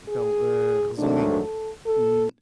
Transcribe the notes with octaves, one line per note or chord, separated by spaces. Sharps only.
G#4
G#2 D#3 F#3 A3 D4
A4
A4